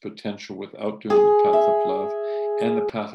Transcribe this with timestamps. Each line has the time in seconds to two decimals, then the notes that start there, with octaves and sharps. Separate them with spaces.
1.10 G#4
1.53 E5